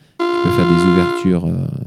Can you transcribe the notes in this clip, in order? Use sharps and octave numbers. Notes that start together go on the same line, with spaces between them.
F4